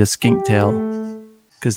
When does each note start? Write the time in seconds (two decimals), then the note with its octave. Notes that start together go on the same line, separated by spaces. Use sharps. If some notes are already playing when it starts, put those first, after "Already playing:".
0.23 G4
0.61 A3